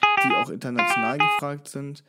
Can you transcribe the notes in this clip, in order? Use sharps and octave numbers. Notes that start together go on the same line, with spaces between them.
G#4
G4
G#4
F4
G4
G#4